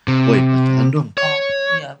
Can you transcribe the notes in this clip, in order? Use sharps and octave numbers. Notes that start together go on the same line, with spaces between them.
C3
C#5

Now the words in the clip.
woi pacaran dong. Oh, iya.